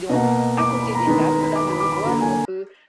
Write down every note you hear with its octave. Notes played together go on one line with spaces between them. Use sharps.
B2 A#3 D#5
D6
B5
B5
A#5
D#3 G#3 B3 B5
A#5
B5
D6
B5
D6
B5
D3 F#3 A#3 A#5
G#5